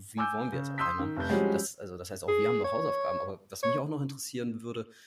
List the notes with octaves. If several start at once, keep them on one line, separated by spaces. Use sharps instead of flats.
G#5 D6 E6 G6
C#3
C6 D#6 E6 G6 B6
D#3
F1 G6
F3 G3 G#3 C#4 F#4 G4
G#4
C#5
C#5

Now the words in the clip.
Wie wollen wir es auch ändern? Das, also, das heißt auch, wir haben noch Hausaufgaben. Aber was mich auch noch interessieren würde,